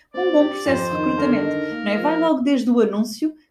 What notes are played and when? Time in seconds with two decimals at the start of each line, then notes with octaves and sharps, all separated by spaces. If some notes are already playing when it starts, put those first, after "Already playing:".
0.13 C4 D5
0.40 G4
0.66 F2 C5
0.91 D#3
1.18 D3 A#4
1.44 D#4
1.71 A#3
1.97 F3